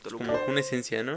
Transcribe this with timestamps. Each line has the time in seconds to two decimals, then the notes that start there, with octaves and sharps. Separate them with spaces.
0.23 F#4
0.29 D4
0.34 C5